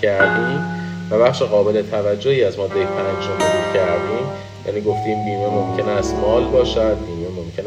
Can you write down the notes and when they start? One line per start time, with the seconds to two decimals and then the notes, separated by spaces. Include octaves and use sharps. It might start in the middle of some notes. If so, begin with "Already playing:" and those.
0.20 F3 G#4 F#6
2.70 F3 G3
3.40 D#4
4.88 A2 F#5
5.46 F#2 G3 F#4
5.99 C2 A2 E4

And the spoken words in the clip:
کردیم و بخش قابل توجهی از ماده پنج رو مرور کردیم. یعنی گفتیم بیمه ممکن است مال باشد بیمه ممکن